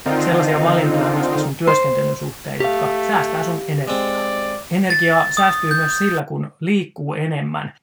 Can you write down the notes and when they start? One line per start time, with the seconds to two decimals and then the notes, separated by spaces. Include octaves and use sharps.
0.06 D3 D#3 C4 D#4 F4
1.67 C5
2.60 A3 G4 F5
3.88 G#3 C4 D5
4.90 A6
5.37 D#6
5.71 G6